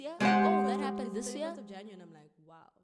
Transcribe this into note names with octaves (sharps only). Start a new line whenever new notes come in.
G#3 G4 B4 C5 F#5